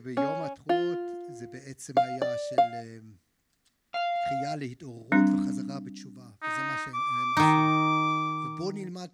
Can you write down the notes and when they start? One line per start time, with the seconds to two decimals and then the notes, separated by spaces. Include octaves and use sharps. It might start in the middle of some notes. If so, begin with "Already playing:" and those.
0.17 C#4
0.69 F4
1.97 F5
2.22 D5
2.58 F5
3.94 F5
5.12 G3 C4 D4
6.42 D#4
6.94 D6
7.37 D#3 D#4